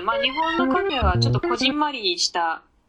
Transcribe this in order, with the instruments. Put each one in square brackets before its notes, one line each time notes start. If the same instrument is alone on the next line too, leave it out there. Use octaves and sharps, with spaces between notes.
[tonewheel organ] C#5
C6
A#5
C4
G4
D#6
D2
A#2
B2
F4
C4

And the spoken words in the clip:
まあ日本のカフェはちょっとこじんまりした、